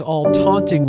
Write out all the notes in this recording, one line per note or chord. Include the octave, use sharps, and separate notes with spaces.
F#2 D3 G3 D4 D5
D3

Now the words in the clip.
all taunting